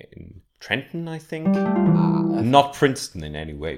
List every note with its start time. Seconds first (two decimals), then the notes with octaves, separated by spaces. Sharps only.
1.45 G3
1.55 G4
1.65 A3
1.76 F4
1.86 E3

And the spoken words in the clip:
in Trenton, I think uh, not Princeton in any way.